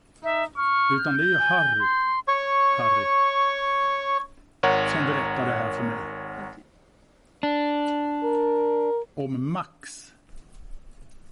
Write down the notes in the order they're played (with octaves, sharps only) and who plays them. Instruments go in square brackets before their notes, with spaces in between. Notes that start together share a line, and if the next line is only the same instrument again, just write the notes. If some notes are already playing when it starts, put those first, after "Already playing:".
[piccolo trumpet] D#4 [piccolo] E5
[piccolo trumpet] C#6 [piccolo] F6
[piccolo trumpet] G6
[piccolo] G#5
C6
[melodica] C#5 C#6
[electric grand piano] G#1 A#4 C#5 F#5
[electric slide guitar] D4
[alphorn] A#4